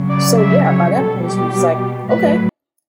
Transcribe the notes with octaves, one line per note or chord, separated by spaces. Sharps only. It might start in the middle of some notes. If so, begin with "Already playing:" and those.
Already playing: C#3 F#3
D5
E5
C#5
B2 G3 A4
G4
A2 F#3 B4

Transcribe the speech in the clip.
So yeah, by that point, she was just like, okay.